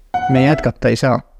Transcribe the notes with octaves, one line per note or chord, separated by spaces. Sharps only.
F#5
E5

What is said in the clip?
me jätkata ei saa,